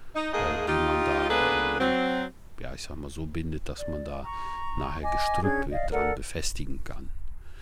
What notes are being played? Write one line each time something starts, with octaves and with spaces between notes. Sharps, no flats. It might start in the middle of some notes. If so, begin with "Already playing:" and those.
D#4
G#2 A3 A#3 D#4 G#4
D#4 F4 G4
A#3 B3 D4 G#4 A4 B4
F#3 C4
D5
A#5 C#6
D#5 G#5 D6
C#4 D4 G#4 G#6
D5 D#5 F5
A4 A#4 D5 F#5